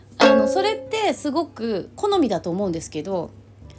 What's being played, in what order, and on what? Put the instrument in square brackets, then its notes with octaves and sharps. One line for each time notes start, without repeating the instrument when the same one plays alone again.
[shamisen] C#4 C5 C#5